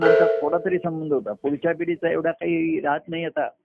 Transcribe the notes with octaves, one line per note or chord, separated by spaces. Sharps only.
A4 A#4 C5 E5